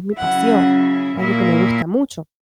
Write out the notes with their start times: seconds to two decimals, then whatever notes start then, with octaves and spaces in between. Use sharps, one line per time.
0.17 C#3 F#3 C#4 E4 F#5
1.16 A#2 A#3 E4